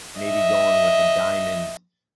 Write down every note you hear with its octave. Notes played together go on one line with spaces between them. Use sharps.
D#5 E5